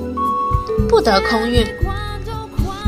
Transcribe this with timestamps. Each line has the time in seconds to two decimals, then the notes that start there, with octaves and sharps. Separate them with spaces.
0.17 C#6
0.69 A4
1.24 A#6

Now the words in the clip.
不得空运。